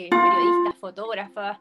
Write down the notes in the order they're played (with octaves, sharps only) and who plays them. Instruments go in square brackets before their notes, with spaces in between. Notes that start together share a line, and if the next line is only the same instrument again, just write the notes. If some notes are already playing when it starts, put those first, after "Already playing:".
[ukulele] F4